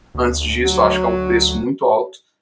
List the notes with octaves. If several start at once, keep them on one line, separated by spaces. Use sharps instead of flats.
D2
F#3